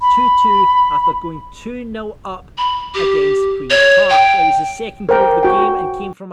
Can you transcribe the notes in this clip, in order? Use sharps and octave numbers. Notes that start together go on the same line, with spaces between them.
B5
B5
G4
C#5
G5
A#4 C5 G5
F#4 G5